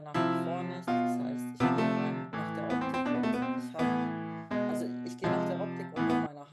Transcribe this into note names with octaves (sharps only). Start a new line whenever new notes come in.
C3 F3 E4
B2 F4
C3 F3 B3
A3
A2 E3
B3
C4
C4
B2 D4
B3
A3
B3
C4
A2 E3 B3
B2 G#3
C3 F3 G#3
A2 E3 B3
B3